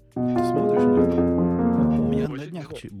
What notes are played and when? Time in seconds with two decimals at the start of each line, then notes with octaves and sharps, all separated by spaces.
0.16 B2
0.36 F4
0.56 G#3
0.76 B3
0.97 F2
1.18 F2
1.38 F3
1.59 A#3
1.78 D#2
1.98 G#3